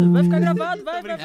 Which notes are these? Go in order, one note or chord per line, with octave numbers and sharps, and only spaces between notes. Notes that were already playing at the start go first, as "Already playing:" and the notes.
Already playing: F3